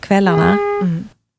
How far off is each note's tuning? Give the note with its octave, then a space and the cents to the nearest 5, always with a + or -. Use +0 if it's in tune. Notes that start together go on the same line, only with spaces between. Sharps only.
G#4 -30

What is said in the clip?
kvällarna.